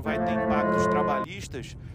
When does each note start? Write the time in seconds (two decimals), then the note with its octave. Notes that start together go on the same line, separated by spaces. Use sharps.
0.04 A2 F3 A3
0.18 A#3
0.33 A3
0.46 G#3
0.60 A2 F3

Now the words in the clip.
vai ter impactos trabalhistas